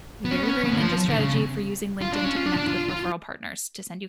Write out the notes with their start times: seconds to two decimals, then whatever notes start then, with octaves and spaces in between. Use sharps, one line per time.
0.25 B3
0.31 C#4
0.43 B3
0.48 C#4
0.64 B3
0.72 D3
0.80 F3
1.08 D3
1.17 C#3
2.02 F4
2.13 D4
2.24 C#4
2.36 F4
2.46 D4
2.56 D4
2.68 F4
2.89 F4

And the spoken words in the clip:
very, very ninja strategy for using LinkedIn to connect with referral partners to send you